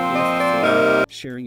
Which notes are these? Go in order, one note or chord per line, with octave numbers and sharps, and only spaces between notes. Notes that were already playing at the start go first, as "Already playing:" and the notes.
Already playing: A#2 F3 C4
D#5
D5
C3 G3 A#3 D#4 A#4